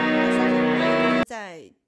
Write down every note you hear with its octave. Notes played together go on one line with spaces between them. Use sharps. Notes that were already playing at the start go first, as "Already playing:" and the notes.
Already playing: D#3 F#3 B3 D#4
E4